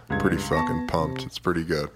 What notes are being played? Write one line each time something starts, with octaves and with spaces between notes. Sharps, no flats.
C#2 G2 G#6
B3 A5 C#6 A#6
C3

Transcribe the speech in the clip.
Pretty fucking pumped. It's pretty good.